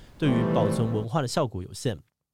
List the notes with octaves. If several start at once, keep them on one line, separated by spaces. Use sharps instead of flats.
B2 D#3 E3 G3 A3 C4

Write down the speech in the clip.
对于保存文化的效果有限。